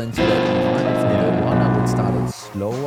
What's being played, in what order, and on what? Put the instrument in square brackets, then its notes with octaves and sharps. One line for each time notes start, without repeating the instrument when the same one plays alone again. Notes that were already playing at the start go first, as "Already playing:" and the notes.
[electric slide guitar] B2 F3 [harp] E4 C5
[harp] D#5 E5
B1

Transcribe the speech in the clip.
into that new market from day one. I would start it slow.